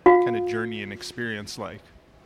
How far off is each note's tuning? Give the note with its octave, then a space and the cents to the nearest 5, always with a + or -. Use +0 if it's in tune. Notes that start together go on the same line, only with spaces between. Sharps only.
F4 +35 F5 +20